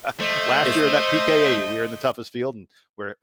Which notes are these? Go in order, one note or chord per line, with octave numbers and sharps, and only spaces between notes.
A3 C5 D#5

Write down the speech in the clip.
Last it's, year in that PK 80, we were in the toughest field, and we're